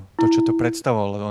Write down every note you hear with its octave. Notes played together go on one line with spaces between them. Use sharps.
E4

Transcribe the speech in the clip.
to, čo to predstavovalo.